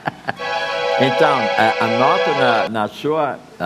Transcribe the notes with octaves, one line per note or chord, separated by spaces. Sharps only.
B4 C#5 E5 G5 G#5 C#6